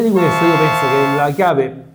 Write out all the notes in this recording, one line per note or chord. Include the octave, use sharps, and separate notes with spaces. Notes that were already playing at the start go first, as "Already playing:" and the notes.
C5 E5 F5 A5 C#6